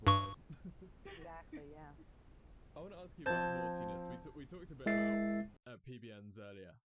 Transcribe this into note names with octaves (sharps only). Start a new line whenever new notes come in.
G2 C#6
F3 C4 A5 G6 G#6
G#3 E4 A#4 E5 A6 C7